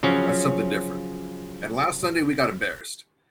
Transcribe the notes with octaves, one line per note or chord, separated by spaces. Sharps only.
C#3 F3 F#3 C#4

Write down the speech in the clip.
that's something different. And last Sunday we got embarrassed.